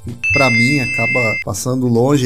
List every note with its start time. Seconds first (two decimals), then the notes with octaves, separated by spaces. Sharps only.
0.24 E7
0.34 C7
0.44 C7
0.54 C7